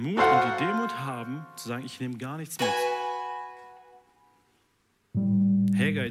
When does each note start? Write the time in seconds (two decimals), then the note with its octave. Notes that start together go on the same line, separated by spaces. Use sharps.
0.17 F#4 A4 C5 F5 F#5
2.59 F#4 B4 G#5
5.15 A2 G3